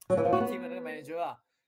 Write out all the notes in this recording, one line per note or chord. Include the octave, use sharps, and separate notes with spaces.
F#3
E3
F3
F#4
B3